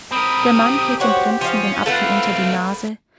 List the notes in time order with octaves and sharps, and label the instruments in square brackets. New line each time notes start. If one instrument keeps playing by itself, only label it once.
[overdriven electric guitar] C4 A#4 [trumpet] B5 [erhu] D#6
[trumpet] G4
[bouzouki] F#4 C#5 F#5 [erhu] C5
[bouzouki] F3 C5 F5 [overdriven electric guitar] C#4 [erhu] F4
[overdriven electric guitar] A3 C4 [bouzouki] A4 B4 F#5 [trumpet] F5